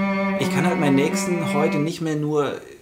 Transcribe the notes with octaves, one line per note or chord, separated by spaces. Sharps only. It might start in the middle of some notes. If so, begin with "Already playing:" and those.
Already playing: G3
F#3
G3
G3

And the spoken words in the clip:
ich kann halt meinen Nächsten heute nicht mehr nur